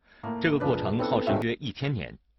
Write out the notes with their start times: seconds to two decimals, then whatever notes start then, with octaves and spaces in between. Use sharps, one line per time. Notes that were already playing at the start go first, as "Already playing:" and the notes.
0.23 A2 A3 A#3
0.60 E1 F3 D4 B4
0.99 B3 C4 D4 E4 A4
1.27 D#1 C#2 D#3 C4 F#4 E5